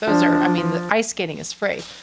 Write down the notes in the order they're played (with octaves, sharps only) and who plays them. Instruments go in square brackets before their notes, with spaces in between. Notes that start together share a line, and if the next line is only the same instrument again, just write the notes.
[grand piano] F3 [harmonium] D4
[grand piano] F3
F3